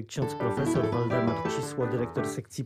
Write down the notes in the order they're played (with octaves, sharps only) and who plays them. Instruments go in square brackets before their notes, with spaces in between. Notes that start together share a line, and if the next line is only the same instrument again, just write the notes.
[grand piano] D3 [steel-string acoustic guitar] A4
[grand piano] G3 D4 G4
[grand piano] B2 [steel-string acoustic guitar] G4
[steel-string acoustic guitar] E4
[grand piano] A3 [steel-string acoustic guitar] G4
[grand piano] E4
[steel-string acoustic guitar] A4
[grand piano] B2 [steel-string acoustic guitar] B4
[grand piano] G3 E4 G4 [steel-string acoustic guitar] D5
[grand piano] E3 [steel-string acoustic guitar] B4
[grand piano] A3 E4 G4 [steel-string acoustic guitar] A4
[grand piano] D3
B3 D4 G4
E2
D3 A3 D4 G4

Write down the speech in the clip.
ksiądz profesor Waldemar Cisło, dyrektor sekcji